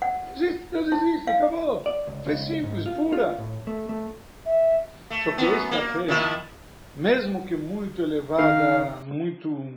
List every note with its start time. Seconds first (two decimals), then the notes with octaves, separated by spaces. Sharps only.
0.02 F#5
0.92 E4
1.27 F5
1.86 D5
2.07 C#2
2.27 C#2
2.64 G#2
2.86 F4
3.13 F4
3.38 A2
3.67 A3
3.89 A3
4.46 E5
5.10 A3
5.38 F#2 B3
5.71 A#3
6.08 D#3 F3 E4
8.38 D#3 F5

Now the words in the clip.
Existe, Deus existe, acabou. Fé simples, pura. Só que esta fé mesmo que muito elevada, muito